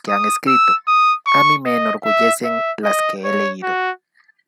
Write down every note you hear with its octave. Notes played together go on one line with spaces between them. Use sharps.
D#6
E6
D#6
C#6
D#5
E5
E5
D#5
C#5
F#4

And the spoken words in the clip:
que han escrito. A mí me enorgullecen las que he leído.